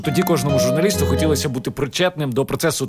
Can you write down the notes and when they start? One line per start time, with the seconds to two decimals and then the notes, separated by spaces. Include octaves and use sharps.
0.03 F#3 D5 F5
0.49 F#3 B4 D#5
0.93 F2 G#4 B4
1.17 D#5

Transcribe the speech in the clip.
тоді кожному журналісту хотілося бути причетним до процесу